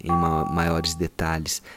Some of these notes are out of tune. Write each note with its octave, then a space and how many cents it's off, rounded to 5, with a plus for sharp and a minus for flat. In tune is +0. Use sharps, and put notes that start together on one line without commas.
G5 +0 C#6 +40